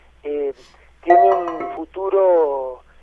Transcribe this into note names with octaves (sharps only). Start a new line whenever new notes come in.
F5
C6
C6
G4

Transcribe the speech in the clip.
eh, tiene un futuro